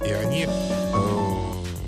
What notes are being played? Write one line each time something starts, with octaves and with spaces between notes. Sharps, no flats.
E3 C#5
F#2 C#5
F#2 D5
F#2 D5
A2 C#6
A2 A5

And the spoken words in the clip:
и они, э,